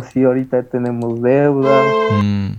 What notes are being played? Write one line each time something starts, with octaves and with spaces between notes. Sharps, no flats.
A3 C5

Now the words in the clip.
Si ahorita tenemos deudas, mm.